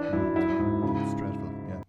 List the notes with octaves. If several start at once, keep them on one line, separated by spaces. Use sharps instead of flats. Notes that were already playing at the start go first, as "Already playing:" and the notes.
Already playing: E3 D4
F#2 E4
F#3 E4
G#2
C#3